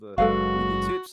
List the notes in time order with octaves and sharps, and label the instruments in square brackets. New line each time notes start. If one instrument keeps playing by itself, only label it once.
[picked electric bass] F#1 F#3 G#3 [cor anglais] F#4 [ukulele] A4 B4 F5